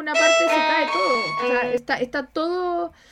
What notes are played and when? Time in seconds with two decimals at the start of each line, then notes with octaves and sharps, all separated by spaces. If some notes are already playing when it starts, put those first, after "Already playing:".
0.15 E5
0.50 D#4
0.89 C#6
1.40 B3